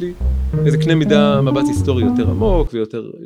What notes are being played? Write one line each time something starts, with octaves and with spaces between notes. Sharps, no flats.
C2
D#3
G#3
C#3
D4
F#2
B3
F#2
D#1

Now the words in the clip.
לי איזה קנה מידה מבט היסטורי יותר עמוק ויותר